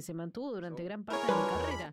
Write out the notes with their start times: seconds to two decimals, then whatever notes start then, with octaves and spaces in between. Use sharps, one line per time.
1.10 E4 G#4 A#4 C#5 G#5
1.29 G3 D4 F4 B4 B5
1.55 E2
1.71 B5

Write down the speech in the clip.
se mantuvo durante gran parte de mi carrera.